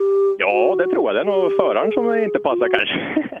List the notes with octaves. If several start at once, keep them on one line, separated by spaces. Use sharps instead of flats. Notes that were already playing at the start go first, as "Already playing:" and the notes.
Already playing: G4
F#4
G4
A4
G#4
F4
F#4